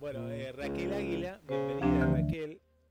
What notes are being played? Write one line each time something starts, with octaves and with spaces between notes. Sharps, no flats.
A#2
C#2
C#3 C5
D2 C3 F3 D4
D3 E3 A3